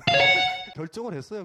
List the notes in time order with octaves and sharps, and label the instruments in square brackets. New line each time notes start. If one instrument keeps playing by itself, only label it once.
[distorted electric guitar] F5
C#5
F#5